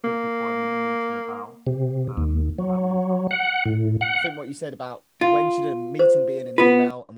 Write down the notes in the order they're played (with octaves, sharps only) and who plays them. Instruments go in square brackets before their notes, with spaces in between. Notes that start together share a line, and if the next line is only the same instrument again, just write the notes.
[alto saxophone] A#3
[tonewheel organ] C3
D#2
F#3
F#5
A2
F#5
[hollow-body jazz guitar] F4
[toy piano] C5
[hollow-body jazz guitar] B3 B4 [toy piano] F4